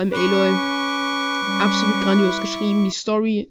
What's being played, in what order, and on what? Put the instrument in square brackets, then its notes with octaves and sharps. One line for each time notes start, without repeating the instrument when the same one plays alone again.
[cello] C#4 [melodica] B4 [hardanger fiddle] C#6 D6
[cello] G3 C#4
E4